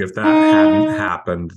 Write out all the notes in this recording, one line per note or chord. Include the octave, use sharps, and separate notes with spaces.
D#4